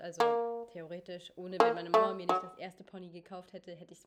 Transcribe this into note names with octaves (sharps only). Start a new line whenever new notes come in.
A#3
A#3
A3
F#3